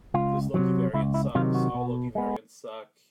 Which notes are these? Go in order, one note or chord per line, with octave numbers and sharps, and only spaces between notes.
C#2 F4
C3 D#3 F#3
C#2 E4
E4
C3 D#3 F#3 F4
F#4
B2
G#3 B3